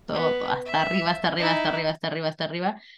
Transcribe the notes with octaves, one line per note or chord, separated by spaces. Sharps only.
B3
E5
D#4 E4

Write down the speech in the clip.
Todo, todo, hasta arriba, hasta arriba, hasta arriba, hasta arriba, hasta arriba,